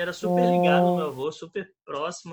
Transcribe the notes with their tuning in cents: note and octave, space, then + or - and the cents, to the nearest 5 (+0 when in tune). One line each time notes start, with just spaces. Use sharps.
F3 +25